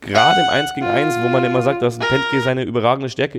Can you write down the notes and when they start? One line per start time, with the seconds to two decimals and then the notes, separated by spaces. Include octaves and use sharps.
0.15 F#5
0.82 F4
2.00 A#4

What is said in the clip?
Gerade im 1 gegen 1, wo man immer sagt, dass ein Pentke seine überragende Stärke